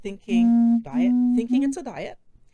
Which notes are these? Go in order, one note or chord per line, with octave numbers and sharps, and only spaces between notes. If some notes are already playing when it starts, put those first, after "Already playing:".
A#3
B3
B3
C#4